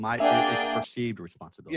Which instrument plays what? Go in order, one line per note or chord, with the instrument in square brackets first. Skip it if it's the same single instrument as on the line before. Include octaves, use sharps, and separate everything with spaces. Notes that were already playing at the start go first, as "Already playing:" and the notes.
[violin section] A#3 G#4 G5 [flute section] D4 [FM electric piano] E5 F#5